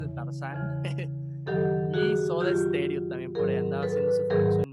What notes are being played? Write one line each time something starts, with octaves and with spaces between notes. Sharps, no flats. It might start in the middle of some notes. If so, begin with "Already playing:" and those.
Already playing: E2 C#3 E3
E2 C#3 E3
F#2 D#3 F#3 G4 A4
F#4 G#4
F#2 D#3 F#3 F4 G4
G#2 D#3 F#3 G#4 A#4
A4 B4
G#2 D#3 F#3 G#4 A#4